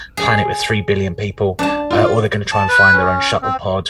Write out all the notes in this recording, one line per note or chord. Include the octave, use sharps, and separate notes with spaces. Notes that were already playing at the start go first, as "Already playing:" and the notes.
G#4
D4 A5
F4
A5
B4
C#4
C4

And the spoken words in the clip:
planet with 3 billion people, uh, or they're going to try and find their own shuttle pod,